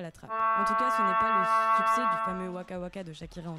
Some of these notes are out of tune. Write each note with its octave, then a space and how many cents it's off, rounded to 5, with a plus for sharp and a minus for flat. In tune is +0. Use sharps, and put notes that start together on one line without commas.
A3 +25